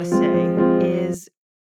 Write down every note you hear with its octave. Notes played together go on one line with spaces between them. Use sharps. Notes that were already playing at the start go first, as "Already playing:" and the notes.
Already playing: F3
G#3 C4 F4
F3
G#3 C4 F4
F3